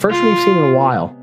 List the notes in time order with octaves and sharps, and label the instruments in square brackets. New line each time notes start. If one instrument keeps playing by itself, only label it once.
[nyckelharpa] F4